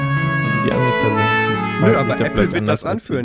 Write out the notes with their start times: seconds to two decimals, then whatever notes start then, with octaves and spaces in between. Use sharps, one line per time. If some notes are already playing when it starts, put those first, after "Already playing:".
Already playing: D2 C#3 C#5
0.17 E3
0.44 G#3
0.71 A3 B4
1.00 C#4
1.13 A4
1.26 A2
1.54 F#3 G#4
1.81 A3
2.09 C#4
2.36 F#3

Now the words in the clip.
wie die Amis da sind. Die nö, aber Apple wird das anführen.